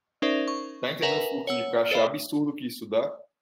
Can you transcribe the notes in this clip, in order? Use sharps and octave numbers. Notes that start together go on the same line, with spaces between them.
C#4 D#4 A#4 C5 D5 E5
C#6
A#4 B4 E5 F#5 G#5 A#5
C#5 F#5 E6
A4 C5 D5 D#5 F5 B5